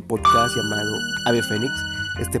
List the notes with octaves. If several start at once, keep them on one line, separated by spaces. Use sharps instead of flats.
D6 F#6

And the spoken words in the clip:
podcast llamado Ave Fénix, este